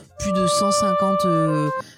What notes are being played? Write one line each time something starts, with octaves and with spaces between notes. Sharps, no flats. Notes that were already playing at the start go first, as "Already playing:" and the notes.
D5
C5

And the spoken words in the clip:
plus de 150 euh,